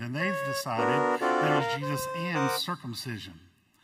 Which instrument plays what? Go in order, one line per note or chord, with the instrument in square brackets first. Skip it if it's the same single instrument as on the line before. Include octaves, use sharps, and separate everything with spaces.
[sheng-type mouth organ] C#5
B3 D4 F#4 A#4
C4 D4 F4 F#4 A4 D5
A#4 F5
C5
A#4 C5 F#5 D6 D#6